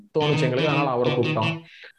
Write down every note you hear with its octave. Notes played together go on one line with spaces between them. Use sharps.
D3
D#3
E3
D#3
D3
D#3
E3